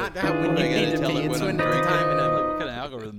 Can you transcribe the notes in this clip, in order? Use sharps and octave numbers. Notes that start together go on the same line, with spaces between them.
D#3 E3 D4 F4 G#4
F3 D#4 B4 D5 D#5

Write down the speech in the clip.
not that when What, you I need to tell pee. it It's when when I'm it's the time in a Like, what kind of algorithm